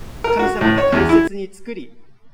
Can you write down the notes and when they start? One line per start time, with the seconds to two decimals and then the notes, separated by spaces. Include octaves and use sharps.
0.24 A#4
0.39 F#4
0.61 A2
0.78 C#5
0.92 E2
1.09 E4